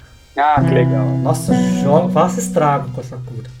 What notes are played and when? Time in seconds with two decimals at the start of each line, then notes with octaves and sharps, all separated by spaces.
0.57 C3 E3
1.48 F#3 B3